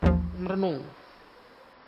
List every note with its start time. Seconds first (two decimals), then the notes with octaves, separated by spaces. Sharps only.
0.02 A1 D#2 F3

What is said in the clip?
merenung.